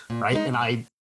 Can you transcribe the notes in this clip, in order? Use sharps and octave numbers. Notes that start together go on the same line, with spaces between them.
A#2
G#3 D#4
G#2